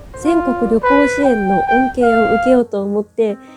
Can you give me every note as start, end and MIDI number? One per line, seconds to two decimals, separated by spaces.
0.24 0.72 65
0.82 1.23 71
1.24 1.65 79
1.67 1.90 79
2.03 2.55 77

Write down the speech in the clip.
全国旅行支援の恩恵を受けようと思って、